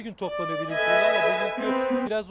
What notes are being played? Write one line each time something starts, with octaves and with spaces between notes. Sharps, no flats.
D5
A4 B4 D#5 E5 G#5
B3 C4